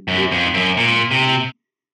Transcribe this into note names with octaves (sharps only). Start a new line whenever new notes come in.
F#2
F2
F#2
A#2
C3